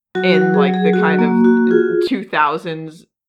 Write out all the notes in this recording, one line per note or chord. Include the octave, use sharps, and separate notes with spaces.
F#3 F#4
F#4
F#3
G#4
F#3
G#4
F#4
A#3 F#4
F#4
F4 G#4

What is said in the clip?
in like the kind of 2000s